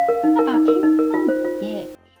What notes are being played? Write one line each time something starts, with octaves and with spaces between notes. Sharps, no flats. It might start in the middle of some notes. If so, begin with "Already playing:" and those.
Already playing: F5
A#4
D#4
A#4
D#4
A#4
D#4
A#4
F4
C5
F4